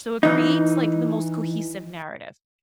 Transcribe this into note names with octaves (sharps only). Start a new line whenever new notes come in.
E3 D#4